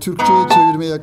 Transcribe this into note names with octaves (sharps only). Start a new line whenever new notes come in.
G#2 B3 A#5
A5